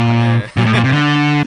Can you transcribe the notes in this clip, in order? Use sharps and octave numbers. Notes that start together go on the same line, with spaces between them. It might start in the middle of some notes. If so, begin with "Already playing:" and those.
Already playing: A#2
A#2
A2
A#2
C3
D3